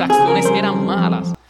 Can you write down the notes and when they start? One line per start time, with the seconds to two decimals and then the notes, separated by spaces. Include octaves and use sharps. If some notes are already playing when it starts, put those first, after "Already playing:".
Already playing: F2 C4
0.10 G#4
0.18 C#3
0.27 A#4
0.45 G3 C5
0.72 F2
0.99 F2